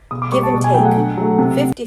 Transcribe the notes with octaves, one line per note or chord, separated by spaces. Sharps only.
B2 D#6
D6
G3 C#6
A5
B2
G#5
F#3 A3 G5
F#5
D3
F#3 A3
C3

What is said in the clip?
give and take, 50